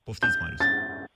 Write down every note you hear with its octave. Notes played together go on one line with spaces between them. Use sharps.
G6
A6